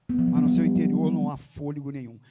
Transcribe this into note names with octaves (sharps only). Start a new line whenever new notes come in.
B3
F3
F#3
B3
G3